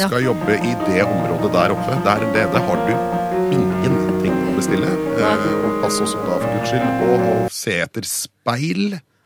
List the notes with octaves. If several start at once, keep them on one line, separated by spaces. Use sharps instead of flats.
D#4
F3
F3
D#4
A#2
F3
D#4
F3
F3
F3
C#4
F3
F3
A#3
F3
F3
F#3
F#2
F#2
D#3
D#3
C4
C4
D#3
D#3
C#4
G#3
D#3
G#3
G#3
G#3
C#4
A#2
A#2
C4
F#3
A#2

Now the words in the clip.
Ja. skal jobbe i det området der oppe. Der nede har du ingenting å bestille. Eh, og pass også da for guds skyld på å se etter speil.